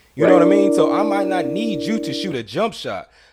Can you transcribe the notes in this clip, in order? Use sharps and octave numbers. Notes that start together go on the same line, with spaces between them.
D4 E4 A#4 D5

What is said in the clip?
You know what I mean? So I might not need you to shoot a jump shot.